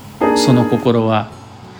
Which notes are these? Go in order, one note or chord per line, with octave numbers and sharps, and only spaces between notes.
A#3 D4 D#4 G#4 A#4 A5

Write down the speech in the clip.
その心は